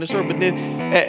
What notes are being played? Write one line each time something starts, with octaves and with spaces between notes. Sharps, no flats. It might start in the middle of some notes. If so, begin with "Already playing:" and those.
D3 A3 C4
E3 B3 E4 B4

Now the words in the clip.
this earth. But then at,